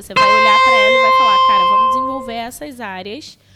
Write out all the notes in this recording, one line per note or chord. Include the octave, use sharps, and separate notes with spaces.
C5